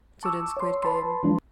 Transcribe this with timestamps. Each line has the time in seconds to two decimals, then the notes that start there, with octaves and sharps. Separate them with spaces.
0.23 A5 C#6 D6 E6
0.57 C#5 C6
0.83 B4 A5 B5 C6
1.23 E3 F#3 G#3 D4 F4